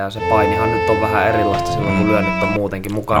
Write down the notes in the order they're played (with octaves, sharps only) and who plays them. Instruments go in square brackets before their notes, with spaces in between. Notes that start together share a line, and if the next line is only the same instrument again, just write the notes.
[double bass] F2 [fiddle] A4
[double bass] F2
[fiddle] F4
[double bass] F#2 [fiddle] E4